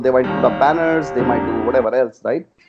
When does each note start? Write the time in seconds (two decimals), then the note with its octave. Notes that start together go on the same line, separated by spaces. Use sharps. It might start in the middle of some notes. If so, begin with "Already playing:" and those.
Already playing: F2 A3
0.24 D#2 D#3 G3
1.18 F2 D3 G3 A#3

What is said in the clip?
they might put up banners they might do whatever else right